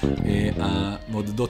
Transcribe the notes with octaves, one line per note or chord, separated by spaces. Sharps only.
C#2
E1
E2